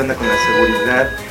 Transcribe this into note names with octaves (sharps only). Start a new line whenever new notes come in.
B4 G#6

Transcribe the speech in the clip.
onda con la seguridad?